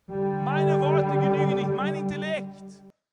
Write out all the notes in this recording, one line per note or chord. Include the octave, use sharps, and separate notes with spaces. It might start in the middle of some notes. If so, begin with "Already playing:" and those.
D3 G3